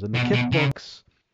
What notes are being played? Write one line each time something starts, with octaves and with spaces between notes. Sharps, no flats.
B2
B2
C#3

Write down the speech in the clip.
In the Kith books,